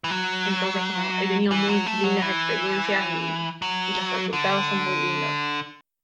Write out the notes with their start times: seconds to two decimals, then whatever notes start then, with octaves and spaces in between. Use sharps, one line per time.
0.04 E3
0.10 F#3
1.51 E3
1.68 F#3
1.86 A3
2.04 F#3
2.22 E3
3.62 F#3
4.33 D3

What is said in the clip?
Entonces como he tenido muy lindas experiencias y, y los resultados son muy lindos.